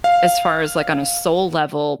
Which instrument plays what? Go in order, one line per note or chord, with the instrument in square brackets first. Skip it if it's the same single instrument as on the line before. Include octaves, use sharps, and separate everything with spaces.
[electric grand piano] F5